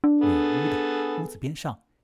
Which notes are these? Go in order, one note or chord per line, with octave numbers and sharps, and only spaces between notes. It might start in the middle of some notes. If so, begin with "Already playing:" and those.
D4
B3 G#4 A4